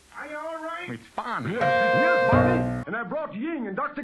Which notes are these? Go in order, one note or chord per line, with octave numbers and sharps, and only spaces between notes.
A#3 C5
B1